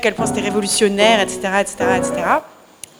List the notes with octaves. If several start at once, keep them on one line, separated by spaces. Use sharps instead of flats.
E2 C#3 G#3 F#5
B2 F#3 A3 C#5
E2 C#3 E3 B4
C#5
C#5
D5
E5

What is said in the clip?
quel point c'était révolutionnaire, etc., etc., etc.